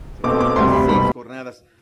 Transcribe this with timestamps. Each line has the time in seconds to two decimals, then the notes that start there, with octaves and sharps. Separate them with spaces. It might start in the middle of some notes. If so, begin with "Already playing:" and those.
0.24 B2 A3 C4 D6
0.41 D6
0.56 D2 C3 G3 C6
0.73 B5
0.89 B2 G3 C4 B5